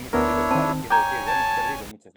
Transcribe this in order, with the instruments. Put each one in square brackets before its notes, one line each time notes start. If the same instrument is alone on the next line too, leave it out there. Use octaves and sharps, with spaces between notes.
[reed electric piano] D2 B3 A#4 [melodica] D4 E4 C#5
[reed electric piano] D#3 C4 [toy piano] A5
[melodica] C#5 G#5 [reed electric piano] G5 G6 G#6 [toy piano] A#5 D6
[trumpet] A5